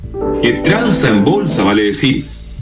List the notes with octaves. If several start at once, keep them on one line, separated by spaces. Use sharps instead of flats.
G4
B2 G3 B3 D4 A4
E3 A3 C4 B4
B4
D3 A3 C4 C5
E3 B3 D4 B4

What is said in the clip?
que transa en bolsa, vale decir,